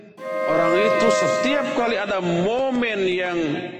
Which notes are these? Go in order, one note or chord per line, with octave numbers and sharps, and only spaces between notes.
C5 D#5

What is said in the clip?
orang itu setiap kali ada momen yang